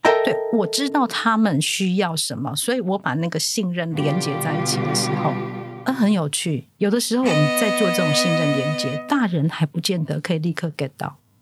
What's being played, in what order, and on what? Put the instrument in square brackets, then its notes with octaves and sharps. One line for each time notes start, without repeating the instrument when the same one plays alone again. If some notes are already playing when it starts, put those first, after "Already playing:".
[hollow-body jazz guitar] A4 A#4 D#5 E5 G5 A#5
[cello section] B2 D3 G3 F4 G4
[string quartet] B3 D#5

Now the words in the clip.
对，我知道他们需要什么，所以我把那个信任连接在一起的时候，呃，很有趣。有的时候我们在做这种信任连接，大人还不见得可以立刻 get 到，